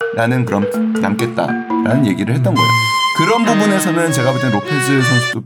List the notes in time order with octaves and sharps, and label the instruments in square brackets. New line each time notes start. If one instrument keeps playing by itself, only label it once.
[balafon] A#4
A4
B4
A3
A4
F4
A#3
E4
E5
[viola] C6
D#3
C#5
F#4
D5